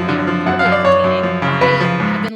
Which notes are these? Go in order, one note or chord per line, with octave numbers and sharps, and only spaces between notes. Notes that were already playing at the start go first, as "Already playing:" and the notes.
Already playing: F#2 F3
D3
F3
F#2 F#5
F5
F#2
D5
F#2 C#5
F#2
F3
C#3
C#3 B4
F3
G#2